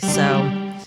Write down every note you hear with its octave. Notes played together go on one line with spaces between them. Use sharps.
G3
D3
G3